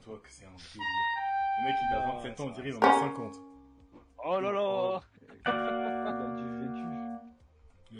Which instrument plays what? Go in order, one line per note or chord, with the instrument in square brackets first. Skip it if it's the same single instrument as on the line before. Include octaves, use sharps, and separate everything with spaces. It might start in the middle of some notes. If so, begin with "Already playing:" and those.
[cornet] A#5
G5
[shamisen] C#4 A#4
[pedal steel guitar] A#3 F#4 D5 F#5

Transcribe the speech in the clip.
toi, que c'est un délire. Le mec, il a Non, 27 ans, on dirait, il en a ça. 50. Oh là là Il a du vécu. Il